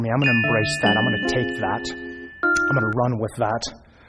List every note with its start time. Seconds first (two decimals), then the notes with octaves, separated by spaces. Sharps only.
0.22 A6 D#7 F7
0.44 D3 E5
0.83 F#3 G#3 D4 A6 F#7
1.23 C4 F4 G#4
2.43 D#4 F4 F6